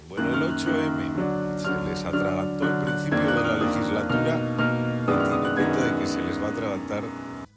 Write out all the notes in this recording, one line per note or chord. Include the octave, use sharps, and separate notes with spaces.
F#2 D#3 A#3 F#6
F6
F#6
F#2 D#3 A#3 F#6
D3 F#3 D4
D3 F#3 D4 F6
D3 F#3 D4 F6
D3 F#3 D4 F#6
F#6
F2 D#3 A#3 D4 G#6
F#6
D#6
F6
F2 D#3 A#3 D4 D#6
B2 A#3 D#4 F6
B2 A#3 D#4 F6
F#2 D#3 G#3 B3 D4 D#6
F6
D#6
F#6
F#2 D#3 G#3 B3 D4 G#6
F#6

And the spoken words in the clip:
Bueno, el 8M se les atragantó al principio de la legislatura y tiene pinta de que se les va a atragantar